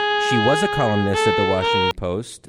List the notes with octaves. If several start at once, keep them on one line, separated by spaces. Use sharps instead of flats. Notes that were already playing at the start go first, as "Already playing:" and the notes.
Already playing: G#4
A4
A#4